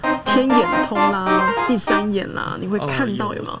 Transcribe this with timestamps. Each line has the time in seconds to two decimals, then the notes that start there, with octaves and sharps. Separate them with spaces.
0.03 C4 D#4
0.27 G#3 C4
0.49 A#3 D4
0.63 F4
0.72 C4 D#4
0.95 D4 F4
1.26 D#4 G4
1.38 C5
1.47 A#4
1.57 F4 G#4
1.87 D#4 G4